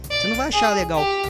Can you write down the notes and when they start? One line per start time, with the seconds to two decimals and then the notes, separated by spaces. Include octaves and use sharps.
0.11 D5
0.53 G#4
0.96 G4